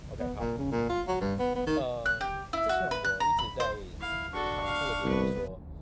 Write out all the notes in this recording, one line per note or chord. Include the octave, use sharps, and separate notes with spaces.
B3
A#2
C#3
A#2
F4
F#3
G2
B3
B3
D#3
F#6
G4
E4
F#4
B4
F#6
A#5
B5
C5
E4 F5
D4 F#4 A4 C#6
F5
C2 B3 B4